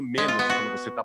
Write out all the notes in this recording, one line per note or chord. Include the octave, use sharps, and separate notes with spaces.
G#3
F4
B3
F#4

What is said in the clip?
menos quando você está